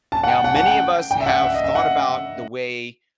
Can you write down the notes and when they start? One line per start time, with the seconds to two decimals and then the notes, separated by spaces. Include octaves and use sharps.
0.12 A5
0.23 F#5
0.28 G5
0.44 F#5
0.56 F#5
0.67 G5
1.11 G5
1.20 E5
1.26 F#5
1.43 E5
1.54 D#5
1.64 E5
1.75 F#5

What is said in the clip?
Now, many of us have thought about the way